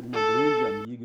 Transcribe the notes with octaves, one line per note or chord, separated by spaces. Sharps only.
A4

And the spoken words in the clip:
uma grande amiga